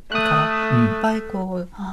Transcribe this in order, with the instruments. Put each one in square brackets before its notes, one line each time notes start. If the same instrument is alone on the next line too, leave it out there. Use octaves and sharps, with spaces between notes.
[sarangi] A3 [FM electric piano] D#6 F#6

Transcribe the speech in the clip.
からいっぱいこう